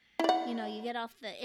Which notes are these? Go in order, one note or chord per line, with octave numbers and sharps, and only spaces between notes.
E4 D5 F#5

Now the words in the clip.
you know, you get off the.